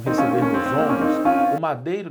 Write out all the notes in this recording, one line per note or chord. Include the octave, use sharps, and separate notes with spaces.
D#3 A#3 C4 D#4
C#4 F4
A#3
A#3 C#4
C4
C4
A#3
A#3 C#4
C4 D#4
C#4 F4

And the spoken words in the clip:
receber nos ombros o madeiro